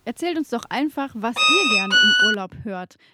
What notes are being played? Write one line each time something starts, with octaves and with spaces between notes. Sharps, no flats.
D#6 E7
F#6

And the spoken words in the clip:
Erzählt uns doch einfach, was ihr gerne im Urlaub hört.